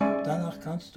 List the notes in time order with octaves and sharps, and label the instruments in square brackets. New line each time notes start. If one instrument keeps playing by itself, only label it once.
[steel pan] G3 G#3 C#4 D5 E5 G#5